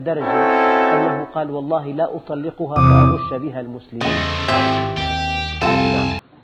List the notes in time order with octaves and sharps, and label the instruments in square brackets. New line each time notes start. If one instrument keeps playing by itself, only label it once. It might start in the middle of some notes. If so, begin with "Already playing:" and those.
[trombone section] C4 C#4 D#4 E4 F#4 A4
[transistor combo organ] E2 C3 D#6 [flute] D6
[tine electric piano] E2 C#3 [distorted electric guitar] F3 A3 [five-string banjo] D#5
[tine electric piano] G#1 G4 [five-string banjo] E3 C4 E5
[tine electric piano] D#2 [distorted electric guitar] G4
[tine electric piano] C2 F2 C3 [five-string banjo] F4 A4 [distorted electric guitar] G#5 A5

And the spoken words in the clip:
درجة أنه قال والله لا أطلقها فأغش بها المسلمين. نعم